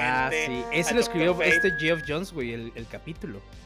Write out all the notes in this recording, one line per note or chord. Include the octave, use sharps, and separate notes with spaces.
A#3
G#6